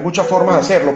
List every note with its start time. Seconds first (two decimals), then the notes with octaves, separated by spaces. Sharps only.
0.18 B4
0.33 B4
0.47 C#4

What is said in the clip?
muchas formas de hacerlo,